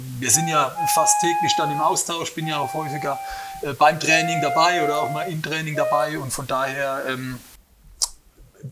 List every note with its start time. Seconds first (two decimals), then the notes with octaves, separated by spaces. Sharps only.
0.33 G5
0.75 G#5
2.41 G5
4.09 F5
5.75 D#5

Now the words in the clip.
wir sind ja fast täglich dann im Austausch, bin ja auch häufiger äh, beim Training dabei oder auch mal im Training dabei. Und von daher ähm,